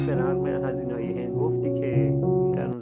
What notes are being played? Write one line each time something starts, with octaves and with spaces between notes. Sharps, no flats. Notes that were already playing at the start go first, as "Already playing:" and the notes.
Already playing: C#2
F#3
C#4
C#4
F#3
B2
C#4
C#2
F#3
F#3